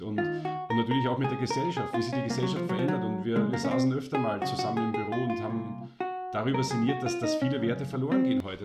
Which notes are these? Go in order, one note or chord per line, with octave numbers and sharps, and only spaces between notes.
D#2 D#3 F4
F#4
A#4
A#4
C#2 C#3 G#4
A#4
G#4
F4
C#4
C2 A#2 A#3
F#3
F3
F#3
F3
F#3
F#2 C#3 G#3
A#3
C#4
C4
G#4
F#2 C#3 F#4
F#4
G#4
G#4
F4
F4
C2 A#2
F#4
F#2 C#3 A#4
G#4
F#4
F4
D#4
C#4
F#2 C#3
C4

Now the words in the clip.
und, und natürlich auch mit der Gesellschaft, wie sich die Gesellschaft verändert. Und wir, wir saßen öfter mal zusammen im Büro und haben darüber sinniert, dass, dass viele Werte verloren gehen heute.